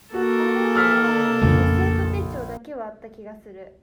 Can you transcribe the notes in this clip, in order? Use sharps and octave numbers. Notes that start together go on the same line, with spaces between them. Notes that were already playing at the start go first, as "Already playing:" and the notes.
A#3 F#4 A4
E6 F6 B6
A#1 F2 C#3 A3